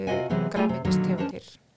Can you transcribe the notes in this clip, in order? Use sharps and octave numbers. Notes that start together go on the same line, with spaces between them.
C3 F4 F#4 D#5 F#5 G#5
C3 E3 F#3 G#3 B3
G3 A3 F4 G#4 G#5
C3
A#2 D3 D#3 F#3
G#3 C#4 D4 A#4 C5 A5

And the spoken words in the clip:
grænmitist tegundir